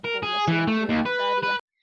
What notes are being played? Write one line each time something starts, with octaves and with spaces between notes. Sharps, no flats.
A#4
G#4
E3
A3
D#2
B4
B4